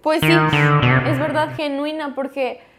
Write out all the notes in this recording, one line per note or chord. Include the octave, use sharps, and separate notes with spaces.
D#3
D3
B2
C3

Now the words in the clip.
Pues sí, es verdad genuina, porque